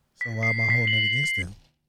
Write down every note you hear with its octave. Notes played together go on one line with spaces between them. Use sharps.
B6
C7
B6
F#7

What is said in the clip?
So why am I holding it against them?